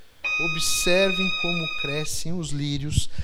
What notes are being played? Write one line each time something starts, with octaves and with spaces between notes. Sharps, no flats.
D#6 D#7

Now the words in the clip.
Observem como crescem os lírios,